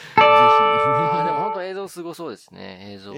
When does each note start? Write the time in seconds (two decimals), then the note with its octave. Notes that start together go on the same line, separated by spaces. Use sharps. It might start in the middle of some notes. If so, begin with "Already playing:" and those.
0.18 A4 D5